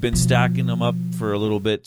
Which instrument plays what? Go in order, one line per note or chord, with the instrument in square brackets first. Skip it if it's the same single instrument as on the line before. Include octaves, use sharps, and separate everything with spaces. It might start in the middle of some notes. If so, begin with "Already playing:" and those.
[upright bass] B2 F3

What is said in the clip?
been stacking them up for a little bit.